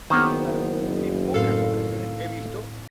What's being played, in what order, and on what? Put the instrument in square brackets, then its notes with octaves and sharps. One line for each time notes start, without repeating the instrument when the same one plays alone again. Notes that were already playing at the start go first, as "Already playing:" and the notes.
[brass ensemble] F#1 [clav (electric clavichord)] D#3 A#3 [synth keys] B3 C5
[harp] A2 C4 [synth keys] A4 F5